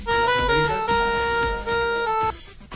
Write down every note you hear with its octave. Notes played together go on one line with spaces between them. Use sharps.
A#4
B4
A#4
A4
A#4
A#4
A4